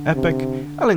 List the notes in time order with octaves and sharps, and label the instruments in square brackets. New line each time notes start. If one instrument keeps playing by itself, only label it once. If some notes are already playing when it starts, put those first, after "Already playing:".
Already playing: [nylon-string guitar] D3
[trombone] C3